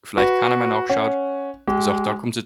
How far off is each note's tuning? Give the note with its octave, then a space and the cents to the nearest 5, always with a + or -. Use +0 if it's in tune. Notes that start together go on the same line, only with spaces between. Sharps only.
F#4 +0 B4 +0
C#4 +0 F#5 +0
G#3 +0 G4 -40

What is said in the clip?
vielleicht keiner mehr nachschaut. Also auch da kommt es